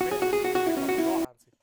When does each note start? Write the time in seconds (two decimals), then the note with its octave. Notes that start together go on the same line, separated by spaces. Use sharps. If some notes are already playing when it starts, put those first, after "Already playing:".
0.01 F#4
0.11 G#4
0.22 F#4
0.33 G#4
0.44 F#4
0.55 F#4
0.66 E4
0.77 C#4
0.89 F#4
0.98 E4